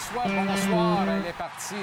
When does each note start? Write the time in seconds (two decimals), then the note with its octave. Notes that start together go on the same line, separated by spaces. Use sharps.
0.25 G3
0.49 G3
0.62 G3
0.72 F3
0.97 G3